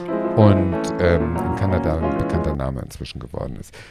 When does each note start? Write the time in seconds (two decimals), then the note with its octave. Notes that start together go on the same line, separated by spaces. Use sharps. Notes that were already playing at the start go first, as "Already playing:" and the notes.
Already playing: F3
0.08 G#3 C4 E4
0.25 F3
0.40 G#3 C4 E4
0.57 E3
0.72 A3 C#4
0.88 E3
1.04 A3 C#4
1.20 A#2
1.36 F#3 A#3 C#4
1.52 A#2
1.68 F#3 A#3 C#4
1.84 E3
2.01 G#3 C#4 F4
2.16 E3
2.32 G#3 C#4 F4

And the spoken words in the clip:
und ähm, in Kanada ein bekannter Name inzwischen geworden ist.